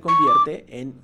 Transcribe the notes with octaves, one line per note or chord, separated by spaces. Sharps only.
C#6
D6